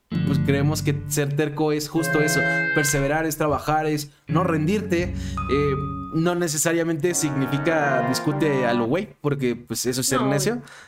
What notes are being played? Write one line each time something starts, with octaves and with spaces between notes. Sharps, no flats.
G1 D3 F3 A3
C#3 E3 C5
F#2 C#3 E3
F#1 C2
D#6
B1 F#2 C#4 D#4
E3 A#3 C4 F4
G3 D4